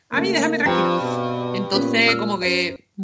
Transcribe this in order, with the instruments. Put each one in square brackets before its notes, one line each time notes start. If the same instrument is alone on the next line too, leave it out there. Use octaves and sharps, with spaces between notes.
[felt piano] C#3 A3 [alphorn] A#3
[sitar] G2 [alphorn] F3 [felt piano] C4 G5 A#5
[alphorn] B2
[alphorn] A#2 [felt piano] B3 C#4 B4
[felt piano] E6 F6
F#2 C5